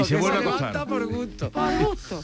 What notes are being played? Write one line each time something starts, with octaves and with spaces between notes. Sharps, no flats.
G#3 D#4 G#4
G#3 D#4 G#4
D#3 A#3 C#4 F#4